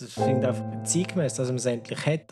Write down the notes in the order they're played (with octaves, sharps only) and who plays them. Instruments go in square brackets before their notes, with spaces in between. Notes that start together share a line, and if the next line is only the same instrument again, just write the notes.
[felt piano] A2 A#3 G#4 C5 G5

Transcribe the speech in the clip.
Ich finde einfach zeitgemäß, dass man es endlich hat.